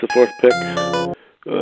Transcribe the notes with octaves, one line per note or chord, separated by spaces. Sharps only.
G#5
F2 C#3 F3 F5
D5
B4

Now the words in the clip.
the fourth pick. Uh,